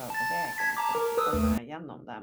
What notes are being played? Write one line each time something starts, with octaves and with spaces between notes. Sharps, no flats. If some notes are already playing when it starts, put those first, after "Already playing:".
A5 A6
A5 G#6 B6
A5 A#5 D6
A#4
B4 D#6 E6
D#2 A3